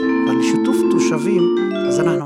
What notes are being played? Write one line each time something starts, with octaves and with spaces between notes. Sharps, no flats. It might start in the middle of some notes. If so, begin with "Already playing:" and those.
Already playing: C4 E4 A4
A#3
E4
A3
F4
C4
A#3
F4
D4
G3 G4
F4 E5
D5
D4 C5